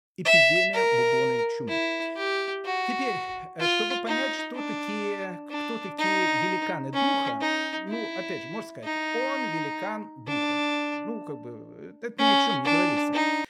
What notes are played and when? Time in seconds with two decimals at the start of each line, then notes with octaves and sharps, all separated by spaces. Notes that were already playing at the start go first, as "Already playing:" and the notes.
0.25 E5
0.73 A#4
1.69 E4
2.16 G4
2.64 F#4
3.59 F4
4.07 D#4
4.55 D4
5.50 D4
5.98 D#4
6.93 C#4
7.41 D#4
7.89 E4
8.84 D#4
10.27 D4
12.18 C#4
12.65 D4
13.13 D#4